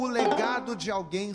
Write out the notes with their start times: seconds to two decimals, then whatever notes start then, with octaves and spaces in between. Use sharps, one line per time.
0.19 C4
0.25 G#4
0.31 D4
0.37 F4
0.43 C4